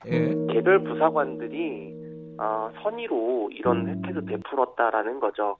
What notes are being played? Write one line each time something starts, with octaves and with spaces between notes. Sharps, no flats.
E3 A#3 D#4 A#4 C#5
G#2 F#3 C#4 E4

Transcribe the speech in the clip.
예. 개별 부사관들이 어, 선의로 이런 혜택을 베풀었다라는 거죠.